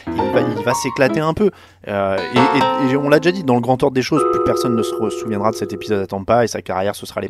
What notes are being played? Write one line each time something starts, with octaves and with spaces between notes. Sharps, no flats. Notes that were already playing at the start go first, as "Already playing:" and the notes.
E2
C4 F#4 A#4 A5
B2 D#3 C4 D4 F4 G#4
A#4
A#5 C6 C#6
G#3 E4
B3
F3 A#3 F#4 A4 G5
C4 A#5
F4 F#4 G#4 B4 D#6 E6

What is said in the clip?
et il va, il va s'éclater un peu. Euh, et, et- et on l'a déjà dit, dans le grand ordre des choses, plus personne ne se souviendra de cet épisode à Tampa, et sa carrière, ce sera les